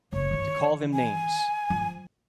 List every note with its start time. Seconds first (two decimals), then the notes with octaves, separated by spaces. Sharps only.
0.13 F#1 C#5
0.31 D#3 E3
0.94 G#5
1.70 F3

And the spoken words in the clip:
to call them names,